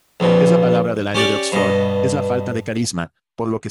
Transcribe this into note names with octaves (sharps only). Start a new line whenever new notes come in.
A#1 F2 B2
C#4 G4 C#5 D5 G5
G2 B2 D#5